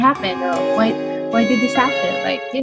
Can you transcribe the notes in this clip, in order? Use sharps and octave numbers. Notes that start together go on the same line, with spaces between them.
C4 F#4 G#4 D6
D#3 F#3
C#5
G#4 A4 F5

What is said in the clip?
happened? Or why, why did this happen? Like, you